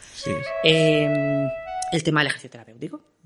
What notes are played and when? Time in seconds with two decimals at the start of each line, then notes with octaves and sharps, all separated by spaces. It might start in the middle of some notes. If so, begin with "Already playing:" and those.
0.23 C#5
0.39 C#5
0.46 E5
0.71 E5
0.94 E5
1.66 F#5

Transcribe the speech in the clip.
Sí. Eh, el tema del ejercicio terapéutico.